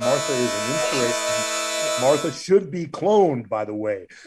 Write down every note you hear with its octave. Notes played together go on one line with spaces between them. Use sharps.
A3 E4 B4 D#5